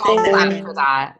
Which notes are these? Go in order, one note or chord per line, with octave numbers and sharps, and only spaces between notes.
A3
A4
G3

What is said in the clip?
thing that happened for that